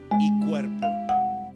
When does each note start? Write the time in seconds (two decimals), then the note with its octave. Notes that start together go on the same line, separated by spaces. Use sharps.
0.11 G#3
0.82 F5
1.09 F#5